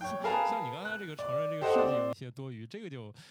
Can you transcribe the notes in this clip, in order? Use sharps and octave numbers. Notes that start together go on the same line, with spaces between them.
C#5 G5
G#4 A#4 B4 F5 A5 A#5
F#6
D5
G4 A4 C5 D#5 F#5
C4 D5